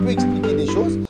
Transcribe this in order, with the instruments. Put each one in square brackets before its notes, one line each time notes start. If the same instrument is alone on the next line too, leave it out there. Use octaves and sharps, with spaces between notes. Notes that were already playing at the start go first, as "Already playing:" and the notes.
Already playing: [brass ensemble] G2 [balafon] F#3
[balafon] B3
A4
E4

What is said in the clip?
peut expliquer des choses